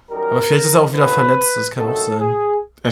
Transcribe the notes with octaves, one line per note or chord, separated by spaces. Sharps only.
F#2 D#3 G3 A#4
G#2 D#3 F#3 A3 B4
G2 D#3 F#3 A3 A4
G#4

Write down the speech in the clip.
Aber vielleicht ist er auch wieder verletzt, das kann auch sein. Ja,